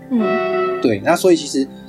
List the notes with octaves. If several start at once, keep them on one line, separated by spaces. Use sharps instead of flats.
F#4 E5